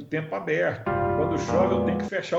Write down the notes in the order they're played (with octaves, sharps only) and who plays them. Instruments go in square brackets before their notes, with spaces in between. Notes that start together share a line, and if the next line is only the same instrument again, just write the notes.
[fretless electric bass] F#1 C2 G#2 [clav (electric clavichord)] G3 F4
[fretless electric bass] F2 [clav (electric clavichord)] A#2 [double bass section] G#3 B3